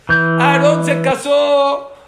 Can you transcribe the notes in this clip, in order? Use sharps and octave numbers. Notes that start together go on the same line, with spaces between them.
E3 G6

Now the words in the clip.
Aarón se casó